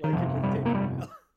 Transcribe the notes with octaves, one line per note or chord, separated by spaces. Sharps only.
D#3
G1 F2 C3 F3
G3
A#3
G3